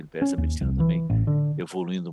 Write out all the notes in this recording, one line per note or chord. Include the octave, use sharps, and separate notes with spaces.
C#4
D#2
C2
E3
A1
D3